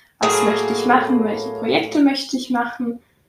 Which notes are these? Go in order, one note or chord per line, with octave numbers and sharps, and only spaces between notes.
A2 F#3 A#3 G#4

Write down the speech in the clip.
was möchte ich machen, welche Projekte möchte ich machen,